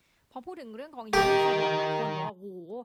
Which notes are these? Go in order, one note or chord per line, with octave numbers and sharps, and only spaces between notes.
D#3 G4 G5